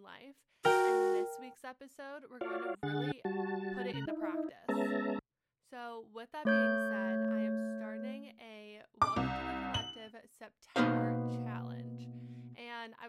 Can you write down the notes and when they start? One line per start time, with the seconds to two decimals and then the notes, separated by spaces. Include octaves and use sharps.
0.65 F#4 A#4 G5
2.41 F4 F#4 C#5 D5 F5
2.83 D3 G#4 F#5 A6
3.25 G3 F#4 A5
3.94 C#3 A#5 F#6
4.07 D#4 E4
4.69 G#3 B3 C#4 E5 A5 A#5
6.45 A3 C#5 G6
9.02 D6
9.16 C2
9.74 F#7
10.76 B2 A#3 B3 D#4 C5 F5